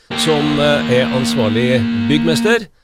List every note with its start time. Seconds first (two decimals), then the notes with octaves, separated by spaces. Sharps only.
0.11 A#3 G4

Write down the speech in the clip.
som eh, er ansvarlig byggmester,